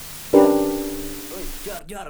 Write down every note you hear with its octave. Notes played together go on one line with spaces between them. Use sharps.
C#4 D4 G4 A#4 B4